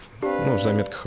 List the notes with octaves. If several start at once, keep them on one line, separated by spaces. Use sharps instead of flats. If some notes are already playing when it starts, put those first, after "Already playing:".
C4 D4 G4 B4 D5 F5